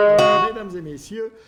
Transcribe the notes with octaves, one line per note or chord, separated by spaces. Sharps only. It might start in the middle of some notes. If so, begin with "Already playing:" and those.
Already playing: G#3
F#4